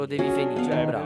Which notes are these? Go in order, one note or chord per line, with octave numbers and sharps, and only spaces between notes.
F#3 C#4 F#4 G#4
D4
B3 F5
D#3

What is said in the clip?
Lo devi finire, Cioè, bravo.